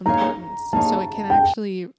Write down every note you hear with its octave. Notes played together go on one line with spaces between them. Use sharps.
A#3 D#4 G#4 C#5 F5 A#5
A#3 D#4 G#4 C#5 F5 A5
G5